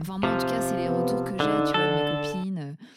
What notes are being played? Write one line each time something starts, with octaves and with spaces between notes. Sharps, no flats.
C3 F3
B3
D3 D#4
D3 A4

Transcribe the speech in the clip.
Enfin, moi, en tout cas, c'est les retours que j'ai, tu vois, de mes copines